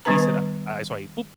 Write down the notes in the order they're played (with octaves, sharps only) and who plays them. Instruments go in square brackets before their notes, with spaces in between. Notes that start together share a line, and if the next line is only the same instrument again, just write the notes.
[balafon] D#3 G3 B3 D4 B4 A#5